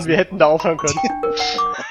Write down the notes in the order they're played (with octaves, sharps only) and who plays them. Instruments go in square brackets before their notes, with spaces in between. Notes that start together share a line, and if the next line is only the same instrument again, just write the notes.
[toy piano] B5
C#6
G5
D4
A#4
F#5
D6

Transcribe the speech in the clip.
gewesen. Wir hätten da aufhören können.